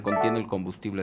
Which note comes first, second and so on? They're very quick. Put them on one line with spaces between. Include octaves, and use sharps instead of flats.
D5 E5 A4 F#4